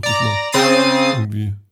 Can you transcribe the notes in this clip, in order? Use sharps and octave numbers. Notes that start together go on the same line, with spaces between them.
D5 A#5
C#3 C4 D#6 A6 C7 D#7